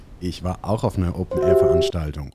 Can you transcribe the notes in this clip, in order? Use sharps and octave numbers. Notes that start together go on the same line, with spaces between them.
C5
F#4
E5
G4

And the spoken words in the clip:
Ich war auch auf einer Open-Air-Veranstaltung.